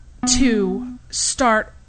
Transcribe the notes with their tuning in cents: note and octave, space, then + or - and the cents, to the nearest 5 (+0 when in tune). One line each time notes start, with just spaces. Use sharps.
B3 +10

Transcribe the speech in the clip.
to start